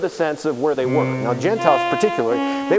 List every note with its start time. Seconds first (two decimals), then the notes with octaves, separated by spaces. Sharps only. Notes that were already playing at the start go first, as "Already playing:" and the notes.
0.82 C3
1.56 F4
2.30 C#4